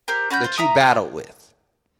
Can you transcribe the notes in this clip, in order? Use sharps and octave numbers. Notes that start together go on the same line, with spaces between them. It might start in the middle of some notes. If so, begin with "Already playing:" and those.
G4 A#4 C5
C#4 F#4 B5 G6
F4 C5
E5 A#5 D#6
F4 G5